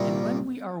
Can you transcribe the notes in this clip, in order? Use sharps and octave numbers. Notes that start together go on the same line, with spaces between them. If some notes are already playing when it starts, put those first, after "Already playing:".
Already playing: C2 A#2 G3